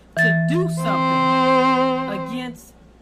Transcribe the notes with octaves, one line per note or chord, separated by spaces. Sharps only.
E3 A6
C4 C5